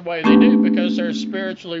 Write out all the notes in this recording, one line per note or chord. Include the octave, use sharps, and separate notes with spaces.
A3 B3 C#4 D4 G4 B4